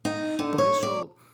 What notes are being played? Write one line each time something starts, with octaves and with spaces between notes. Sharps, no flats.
D#4
D3
C#5
D5